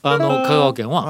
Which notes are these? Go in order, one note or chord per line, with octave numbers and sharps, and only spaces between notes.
A#4
E4
C4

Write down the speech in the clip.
あの香川県は。